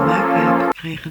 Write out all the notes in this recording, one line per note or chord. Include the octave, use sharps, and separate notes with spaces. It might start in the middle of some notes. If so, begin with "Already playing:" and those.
Already playing: F3 A#3 C#4 F4 A4